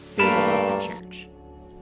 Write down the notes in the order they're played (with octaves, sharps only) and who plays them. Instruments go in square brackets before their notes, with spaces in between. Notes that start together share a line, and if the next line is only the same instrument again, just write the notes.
[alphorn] G2 [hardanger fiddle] A3 A#3 [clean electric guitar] A#4 A5 B5